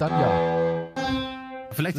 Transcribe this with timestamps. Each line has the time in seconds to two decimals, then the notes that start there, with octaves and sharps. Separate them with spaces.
0.07 E2
0.96 C4